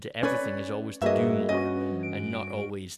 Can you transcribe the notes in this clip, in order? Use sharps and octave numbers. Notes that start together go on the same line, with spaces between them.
C#4 B4 C#5 D5
G2 A#3 F#4 G#4 B4 D#5 E5
C#4 F#4 D#5
D7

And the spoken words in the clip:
to everything is always to do more and not always